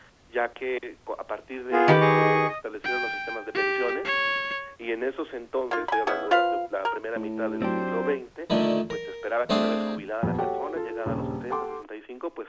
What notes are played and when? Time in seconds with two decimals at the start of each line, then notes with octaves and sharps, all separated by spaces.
1.72 B3 F4 G#4
1.88 D#3 G4 B4
2.01 G#4 D#5 C#6
2.48 D#5
2.84 G5
3.54 G4
4.05 C#5
5.71 A#3 F4
5.88 G#5 B5
6.07 C#3 B3 E4
6.31 F4 B4 C5 F5
6.85 A#4
7.16 A2
7.62 F#3 C4 D4 G4 C5
8.50 A#2 D3 D#3 A3
8.90 A#4
9.49 A3 C4 D4 G#4 C5 F5
10.23 D#1 F2 B3
10.38 F#4 G4 A4 C#5 F#5
10.76 F4 A4
11.06 D#1 G2 C#3
11.50 G4 A4 F#5 G5 C6 D6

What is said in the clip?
ya que a partir de ellos se establecieron los sistemas de pensiones y en esos entonces, estoy hablando de la, primera mitad del siglo XX, pues se esperaba que una vez jubilada la persona, llegada a los 60, 65, pues